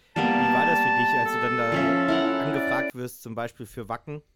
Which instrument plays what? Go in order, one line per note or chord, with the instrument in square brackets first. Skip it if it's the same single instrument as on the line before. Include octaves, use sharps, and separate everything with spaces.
[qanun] G3 A#3 B3 [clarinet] A5
[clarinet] A4
[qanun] F3 C#4 E5
E4 A#4 F#5
[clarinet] D5